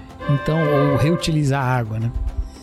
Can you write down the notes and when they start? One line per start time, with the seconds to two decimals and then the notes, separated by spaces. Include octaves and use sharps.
0.19 C5 D5